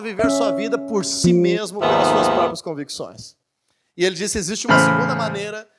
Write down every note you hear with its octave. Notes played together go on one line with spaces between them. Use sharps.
C#4 E5
F3
D#2 G#2 D#3 F3 B3 E5
A2 C#3 E3 C5 B5 F6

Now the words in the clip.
viver sua vida por si mesmo, pelas suas próprias convicções. E ele disse: existe uma segunda maneira